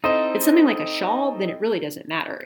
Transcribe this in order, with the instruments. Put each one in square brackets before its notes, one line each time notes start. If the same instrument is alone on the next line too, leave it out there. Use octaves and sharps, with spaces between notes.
[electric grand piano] C4 E4 A4 [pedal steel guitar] D#4 C5 [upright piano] D#5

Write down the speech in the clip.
If it's something like a shawl, then it really doesn't matter.